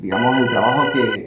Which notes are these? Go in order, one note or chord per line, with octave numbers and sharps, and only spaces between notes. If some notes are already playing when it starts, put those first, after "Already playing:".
B4 B5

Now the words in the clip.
digamos, el trabajo que,